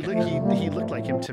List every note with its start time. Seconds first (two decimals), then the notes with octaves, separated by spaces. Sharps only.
0.08 F3 A3
0.24 C3
0.40 G3 A#3
0.55 G2
0.71 F3 A3
0.87 A2
1.03 F3 C4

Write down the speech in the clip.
look, he he looked like him to